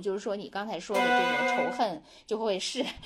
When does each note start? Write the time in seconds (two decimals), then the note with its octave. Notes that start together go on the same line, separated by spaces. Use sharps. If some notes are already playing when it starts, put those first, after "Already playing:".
0.94 B3 B4 C5 F#5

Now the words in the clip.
就是说，你刚才说的这个仇恨就会是